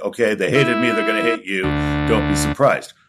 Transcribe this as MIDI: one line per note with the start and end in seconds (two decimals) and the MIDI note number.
0.55 1.35 64
1.63 2.53 38